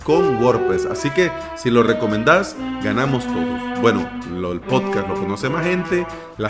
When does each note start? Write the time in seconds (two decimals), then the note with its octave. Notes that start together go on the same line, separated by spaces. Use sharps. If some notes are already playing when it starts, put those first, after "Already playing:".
0.10 G4
0.53 F#4
0.93 E4
1.75 D#4
2.56 C4
2.97 B3
4.61 G3
5.43 E3